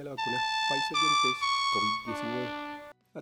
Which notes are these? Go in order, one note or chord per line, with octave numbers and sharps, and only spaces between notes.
A5
D6
C#6
D4